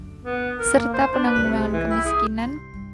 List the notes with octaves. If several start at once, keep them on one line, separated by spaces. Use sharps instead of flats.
B3
A#4
A#3
C5
D4
B4
C3
G#3
E3
E4
G#4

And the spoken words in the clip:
serta penanggulangan kemiskinan